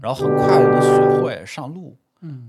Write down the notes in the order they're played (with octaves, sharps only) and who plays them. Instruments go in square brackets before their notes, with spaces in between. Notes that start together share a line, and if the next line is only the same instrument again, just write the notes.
[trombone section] B2 D3 G4